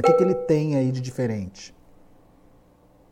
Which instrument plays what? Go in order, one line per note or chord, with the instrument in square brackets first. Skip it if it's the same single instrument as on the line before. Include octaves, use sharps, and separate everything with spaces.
[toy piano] A#4 B4 G5